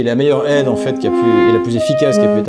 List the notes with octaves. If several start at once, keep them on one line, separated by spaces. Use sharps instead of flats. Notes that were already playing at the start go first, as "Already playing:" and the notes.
A4
G#3 C4
F4
D#5
G#3